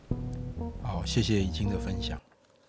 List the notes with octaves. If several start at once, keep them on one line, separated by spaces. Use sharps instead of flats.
F#1 B2 E3 B3
E2 G#3 A#3
F1
C2 E3
D#2
B1 A2 A#3